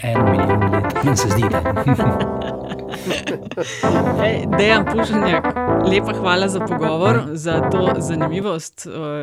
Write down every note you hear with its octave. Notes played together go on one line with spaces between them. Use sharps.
F2 C3 E3 G3 G4 B4
G4 B4
F4 A4
G4 B4
G4 B4
E4 G4
D4 F4
F4 A4
G4 B4
G4 B4
A4 C5
G4 B4
C4 E4
C4 E4
A3 C4
B3
C2 B2 G3 A3
G1 F2 C3 G3 A3 C4
A3 C4
B3
A3
C4 E4
E4
D4 F4
D4 F4
C4 E4
D4
A3 C4
F4
C4 E4
B3 D4
B3
A1 A2 E3 G3
A3
B3
A3
B3
G1 F2 C3
B3
A3
A3 C4
C4 E4